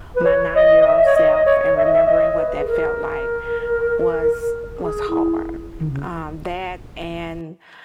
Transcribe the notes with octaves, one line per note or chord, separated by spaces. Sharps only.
B4
C#5
D#5
D#5
E5
C#5
D#5
D#5
C#5
E5
D#5
E5
D#5
B4
G#4
A#4
G#4
E4